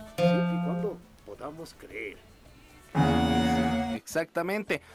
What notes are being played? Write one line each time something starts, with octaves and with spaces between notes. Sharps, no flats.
F3
E2 C#3 A#3 C#5 F#5